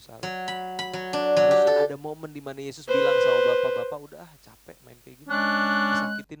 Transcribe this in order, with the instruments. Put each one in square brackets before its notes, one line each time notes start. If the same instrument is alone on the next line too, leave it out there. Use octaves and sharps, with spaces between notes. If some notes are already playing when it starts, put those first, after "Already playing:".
[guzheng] F#3
B5
B5
F#3
D4
F#3
G4
A4
[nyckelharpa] B4 C5
[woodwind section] G#3 [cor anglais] C#4 [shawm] D4 [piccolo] F#6